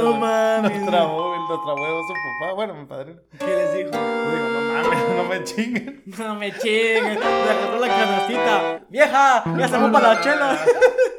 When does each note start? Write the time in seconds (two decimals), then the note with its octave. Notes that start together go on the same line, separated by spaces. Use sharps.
0.06 G#5
0.83 G#5
1.19 C6
1.77 D7
2.15 A#6
3.40 D4 C#5
3.93 A#3 B3 G4 F5
4.83 C4 D#4 A#4 B4 B5
7.21 A#3 G4 C5
7.86 G3 F#5 G5
8.33 E3 B4 F#5
9.46 E3
9.78 A3
9.99 A4
10.14 C7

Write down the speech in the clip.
No mames. Nos trabó, nos trabó su papá. Bueno, mi padrino. ¿Qué les dijo? Me dijo, no mames, no me chinguen. No me chinguen. Le agarró la canastita. ¡Vieja! ¡Ya se fue para la chela!